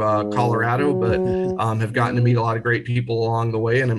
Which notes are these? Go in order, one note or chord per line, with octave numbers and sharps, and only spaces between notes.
G#2
F#3
B3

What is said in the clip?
uh, Colorado, but um, have gotten to meet a lot of great people along the way, and I'm